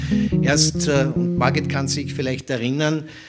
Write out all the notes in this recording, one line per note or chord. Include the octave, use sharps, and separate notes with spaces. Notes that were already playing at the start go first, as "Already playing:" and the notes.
Already playing: D#2 C#3
G#3 B3
D#3 F#3
D#3
F3
D#3
F3
F#2 C#3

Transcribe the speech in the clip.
Erst, äh, und Margit kann sich vielleicht erinnern,